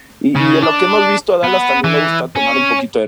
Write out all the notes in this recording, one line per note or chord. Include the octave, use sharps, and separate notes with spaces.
C#3
D4
B3
E3
C#4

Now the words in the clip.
Y, de lo que hemos visto a Dallas también le gusta tomar un poquito de